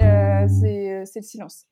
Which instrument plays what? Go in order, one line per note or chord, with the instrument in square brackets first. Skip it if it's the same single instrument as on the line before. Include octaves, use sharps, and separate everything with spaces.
[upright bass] G2 C#4